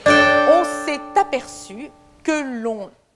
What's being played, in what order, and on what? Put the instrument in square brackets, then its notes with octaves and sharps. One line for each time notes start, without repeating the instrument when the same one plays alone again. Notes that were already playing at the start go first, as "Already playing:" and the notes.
[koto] D4 A4 G5 [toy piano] C#5 D5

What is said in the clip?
On s'est aperçu que l'on